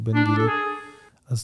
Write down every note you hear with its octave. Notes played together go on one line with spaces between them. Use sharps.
D4
D4
A4
G#4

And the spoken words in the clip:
בן גילי. אז